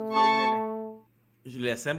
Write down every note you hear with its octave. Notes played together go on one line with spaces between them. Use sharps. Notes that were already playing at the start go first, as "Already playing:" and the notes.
Already playing: A3
A5 C#6